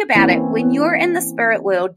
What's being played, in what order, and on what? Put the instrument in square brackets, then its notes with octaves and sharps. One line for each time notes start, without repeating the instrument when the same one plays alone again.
[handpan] E3 A#3 C4 C#4 E4